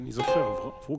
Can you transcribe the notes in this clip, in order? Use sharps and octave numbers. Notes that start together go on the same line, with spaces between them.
G#4 C5 G5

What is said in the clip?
אני זוכר, עברו, עברו